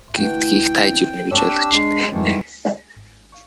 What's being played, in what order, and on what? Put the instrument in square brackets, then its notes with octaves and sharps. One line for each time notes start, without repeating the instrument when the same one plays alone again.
[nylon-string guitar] D2 E3 [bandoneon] G5
[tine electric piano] C4
[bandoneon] D4 G4 E6 [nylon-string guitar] C#5 A5
[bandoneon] G#3 [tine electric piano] D4 C7
[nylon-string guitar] F2 [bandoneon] G#2 D#3 E3 [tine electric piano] G3 C4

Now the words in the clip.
гэдгийг тайж ирнэ гэж ойлгож байна.